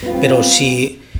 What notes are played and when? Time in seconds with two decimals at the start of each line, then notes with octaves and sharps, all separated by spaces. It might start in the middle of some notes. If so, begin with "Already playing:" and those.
0.02 B3
0.06 F4
0.10 G3
0.13 C4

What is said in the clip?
pero si